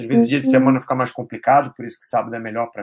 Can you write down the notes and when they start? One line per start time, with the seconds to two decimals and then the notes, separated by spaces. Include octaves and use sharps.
0.13 A#3
0.44 C4